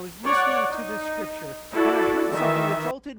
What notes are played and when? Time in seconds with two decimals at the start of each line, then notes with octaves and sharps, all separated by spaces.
0.25 C#5 D5 F#5
0.68 D#4
1.73 E4 F#4 A4 D5
2.31 D#3 E3 E5